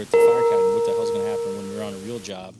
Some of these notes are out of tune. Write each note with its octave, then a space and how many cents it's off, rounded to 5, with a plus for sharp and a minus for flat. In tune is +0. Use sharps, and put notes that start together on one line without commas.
A#4 +0